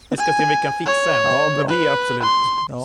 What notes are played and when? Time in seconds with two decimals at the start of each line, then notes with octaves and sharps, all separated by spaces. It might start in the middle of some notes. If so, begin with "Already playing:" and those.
0.18 G#5
0.86 C#5
1.68 B4
2.22 C6